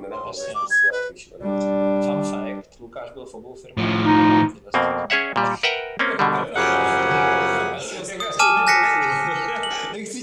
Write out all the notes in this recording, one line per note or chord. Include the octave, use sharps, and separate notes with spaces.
C6
C#5
D6
G#6
B4
G3 D4
A2 F3
D#4
F2 B2 A#3 C4
C#4 G#4 C#5 E5 F#5
A#2 G3
A#4 B4 E5 F#5 G5 A#5
A#3 C4 C#4
B2 D3 G3
F#2 C#3 F3 G4 G#4 F#5
D#6
G#5 A5 D6 F6 D#7 E7
G#5 F#6 A#6 B6 C#7
F#7